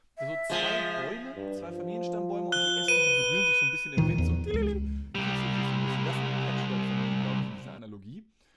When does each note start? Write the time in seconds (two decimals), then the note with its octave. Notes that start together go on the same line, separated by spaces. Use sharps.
0.18 E5
0.50 F3 G#3
1.36 G2
1.69 F3
2.52 F#6 G7
2.88 B4 D#7
3.97 C#2 A#2 D#3 F3
4.18 E2
4.54 C#2
5.15 C2 G3